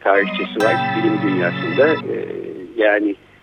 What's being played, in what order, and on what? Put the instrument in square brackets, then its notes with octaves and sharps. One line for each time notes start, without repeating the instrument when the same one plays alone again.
[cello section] F#3 G3 B3 [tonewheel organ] D#5 C6 D#6
[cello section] A#2 C#3 F#3 [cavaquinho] G5 [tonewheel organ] B5 E6 A6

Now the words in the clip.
tarihçesi var bilim dünyasında. E, yani